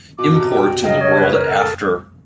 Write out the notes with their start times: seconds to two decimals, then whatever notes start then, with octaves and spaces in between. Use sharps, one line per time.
0.18 B2 D6
0.30 B2
0.35 C3
0.51 G5
0.84 C#3 D#5
1.01 C#5
1.18 B4
1.34 A#4
1.51 A4